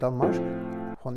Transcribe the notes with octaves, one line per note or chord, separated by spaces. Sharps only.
A2 F3 A3 C4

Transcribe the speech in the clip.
Danmark hon